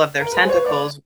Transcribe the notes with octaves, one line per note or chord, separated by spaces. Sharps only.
A#4
G#4 B4
C5 C#5
B4
D5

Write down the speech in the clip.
of their tentacles,